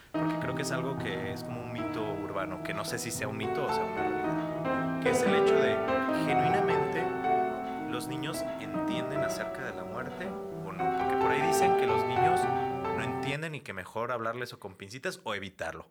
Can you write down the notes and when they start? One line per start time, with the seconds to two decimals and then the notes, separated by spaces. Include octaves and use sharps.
0.14 E3 D#4 D#5
0.42 C3
0.69 E3
0.97 B2
1.24 B2
1.51 B2
1.78 D#3 E4 E5
2.06 D#3
2.33 D#3
2.60 E3
2.88 B3
3.15 C3
3.42 A3 F#4 F#5
3.69 A3 A4 A5
3.96 D#3 F#4 F#5
4.24 E3 D#4 D#5
4.52 E3
4.65 C4 C5
4.78 E3
5.06 A2 B3 B4
5.26 G3 G4
5.33 C4
5.47 A3 A4
5.60 A2
5.88 A3 C4 C5
6.08 D#4 D#5
6.15 E3
6.28 F#4 F#5
6.42 C3 F#5
6.49 G4 G5
6.69 F#3 A4 A5
6.97 C4 F#4 F#5
7.24 A3 F#4 F#5
7.51 C4
7.78 D#3
8.07 D#3
8.34 C4 E4 E5
8.62 D#3
8.74 D#4 D#5
8.89 G3
9.15 F#3 E4 E5
9.43 F#3
9.70 F#3
9.98 B3
10.25 G3
10.51 E3
10.79 C4 F#4 F#5
10.99 G4 G5
11.07 C4
11.21 A4 A5
11.34 A3
11.40 G4 G5
11.61 B2 G4 G5
11.88 B2 A4 A5
12.16 B2 F#4 F#5
12.42 C3 G4 G5
12.70 F#3
12.84 A4 A5
12.98 C3